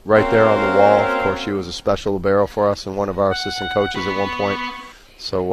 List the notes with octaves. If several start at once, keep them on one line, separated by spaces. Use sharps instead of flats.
A#3 C4 C#4 F#4 A#4 C5
F#5
B3 B4 C#6